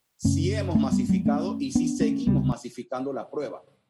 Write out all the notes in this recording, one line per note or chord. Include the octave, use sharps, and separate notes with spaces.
F#2 C#3 A3 C#4
A3 C#4
G3 B3
F#3 A3
A3 C#4
B3 D4
A3 C#4
D2 C#3 G3 B3